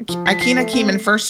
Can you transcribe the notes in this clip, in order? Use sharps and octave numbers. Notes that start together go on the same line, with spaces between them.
F3
F3 B6
F3 C7
A3
C4